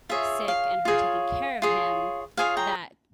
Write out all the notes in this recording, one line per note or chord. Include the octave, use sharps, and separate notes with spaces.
F4 G#4 C#5 E5
F5
F4 G#4 C#5
F4 G#4 C#5
F4 G#4 C#5 F5 G#5
G5 A#5